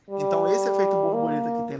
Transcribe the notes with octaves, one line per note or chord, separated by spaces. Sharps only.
G3
A#3